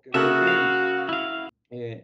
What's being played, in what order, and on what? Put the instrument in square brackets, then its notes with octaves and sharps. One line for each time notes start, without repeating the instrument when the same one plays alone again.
[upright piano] C#3 A#3 A4 [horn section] F#4 [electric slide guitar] E5
[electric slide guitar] F5
E4 F5